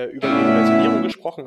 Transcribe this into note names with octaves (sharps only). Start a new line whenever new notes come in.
A2 C#3 G3 A3 B3 C#4 E4 E5